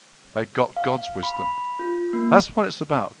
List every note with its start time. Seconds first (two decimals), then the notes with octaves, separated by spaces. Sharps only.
0.76 F5
1.23 B5
1.79 F4
2.13 A#3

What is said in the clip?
They've got God's wisdom. That's what it's about.